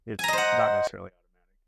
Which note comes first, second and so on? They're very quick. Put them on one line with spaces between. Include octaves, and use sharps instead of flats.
G#5 A#5 D#5 C5 F#5